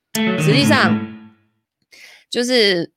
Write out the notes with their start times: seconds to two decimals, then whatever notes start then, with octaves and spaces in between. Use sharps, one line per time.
0.15 A3
0.27 F#3
0.38 D#3
0.50 C#3
0.61 A2
0.72 G#2
0.83 A2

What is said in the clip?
实际上就是。